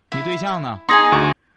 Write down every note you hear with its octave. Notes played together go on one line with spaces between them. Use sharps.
E4
D#4 G#4 G#5 C6 D#6 A#6
D2 C#6